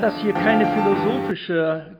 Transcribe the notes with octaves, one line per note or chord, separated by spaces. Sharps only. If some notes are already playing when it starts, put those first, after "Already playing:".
Already playing: E2 D3 F3 A5
E2 D3 F3 G5
F5
G5
A5
G2 E3 G3